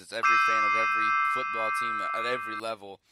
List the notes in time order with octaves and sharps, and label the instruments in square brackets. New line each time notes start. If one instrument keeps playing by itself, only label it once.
[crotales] D6 E6 G6 C7 D#7